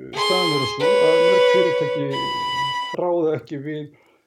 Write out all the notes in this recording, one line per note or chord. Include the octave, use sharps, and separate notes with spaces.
G#4 C6
B4 C#5
B5